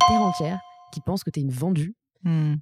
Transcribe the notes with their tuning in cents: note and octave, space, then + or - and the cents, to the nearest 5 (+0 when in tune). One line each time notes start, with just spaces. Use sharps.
F5 +40 C6 +0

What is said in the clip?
terre entière qui pense que t'es une vendue Hmm.